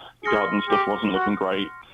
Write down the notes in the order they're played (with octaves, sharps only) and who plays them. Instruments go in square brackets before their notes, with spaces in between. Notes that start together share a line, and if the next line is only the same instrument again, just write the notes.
[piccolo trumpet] G#4 [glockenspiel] C6 F6 A#6 C#7
[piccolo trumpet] G4
F#4